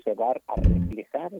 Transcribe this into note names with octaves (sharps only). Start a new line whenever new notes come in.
E2
F2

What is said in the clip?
se va a reflejar